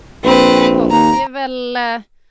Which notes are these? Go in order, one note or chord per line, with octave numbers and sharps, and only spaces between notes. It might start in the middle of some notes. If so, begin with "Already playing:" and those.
A#1 C4 B4
D#2 A#5